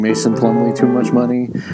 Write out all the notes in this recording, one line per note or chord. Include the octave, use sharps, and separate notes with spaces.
E3 A4
C3
G#4
C#4
A3 G4
E3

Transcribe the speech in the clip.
Mason Plumlee too much money,